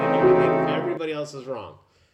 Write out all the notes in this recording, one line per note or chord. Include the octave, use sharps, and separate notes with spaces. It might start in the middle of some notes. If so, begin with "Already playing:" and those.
Already playing: C#3 E3 A3 C4 D#4
F#4